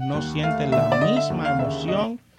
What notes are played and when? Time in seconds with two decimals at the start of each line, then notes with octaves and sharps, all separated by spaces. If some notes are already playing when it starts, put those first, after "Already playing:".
Already playing: F#5
0.14 D#2
0.44 A3 F5
0.72 D3 E5
0.92 D5
1.01 D3 D#5
1.16 E5
1.30 D#2
1.45 F5
1.59 C#3 E5
1.88 D#5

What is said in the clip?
no sienten la misma emoción